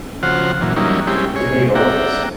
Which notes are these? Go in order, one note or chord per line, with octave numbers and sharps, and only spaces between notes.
C#3 F3 F#4 C5 F#5 F6
A#2 E3 F#3
F#3 G3 A#3 C#4 D#4 E4
G3 G#3 C4 C#4 E4 G4
G#4 C#5
D5 E5 F#5 G5 A#5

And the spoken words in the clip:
To be right.